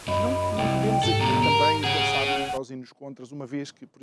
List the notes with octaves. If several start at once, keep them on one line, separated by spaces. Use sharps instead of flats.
F#2 D#5 B5
C2 G5
G#2 G4 A4
D2 B2 A#5
A#4
C#4 G#4 F#5